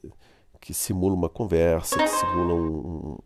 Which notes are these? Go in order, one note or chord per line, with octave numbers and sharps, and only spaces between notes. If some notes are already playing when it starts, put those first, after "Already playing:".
C#5
D#4
G#4
C5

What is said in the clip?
que simula uma conversa, que simula um,